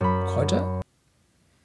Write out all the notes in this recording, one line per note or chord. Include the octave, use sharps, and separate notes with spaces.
F#2 B5